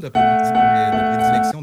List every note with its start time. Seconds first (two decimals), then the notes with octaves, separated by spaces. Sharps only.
0.15 A3 F#5
0.55 A3 F#5
0.92 A3 F#5
1.19 F#5
1.32 A3